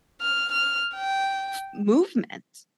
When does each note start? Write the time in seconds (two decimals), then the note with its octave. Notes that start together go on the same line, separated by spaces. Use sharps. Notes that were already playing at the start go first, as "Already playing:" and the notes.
0.22 F6
0.52 F6
0.94 G5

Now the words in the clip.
movement